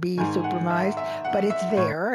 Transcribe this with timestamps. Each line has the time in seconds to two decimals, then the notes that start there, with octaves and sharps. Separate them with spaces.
0.17 G#2 D#3 G#5
0.44 F#5
0.70 E5
0.97 E5
1.24 F#5
1.50 E5
1.77 A2 C#5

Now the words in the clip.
be supervised, but it's there.